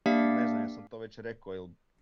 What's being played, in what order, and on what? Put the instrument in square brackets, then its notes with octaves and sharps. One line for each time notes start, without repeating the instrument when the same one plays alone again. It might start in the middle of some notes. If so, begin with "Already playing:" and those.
[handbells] A#3 D4 G4 D5 E5 F5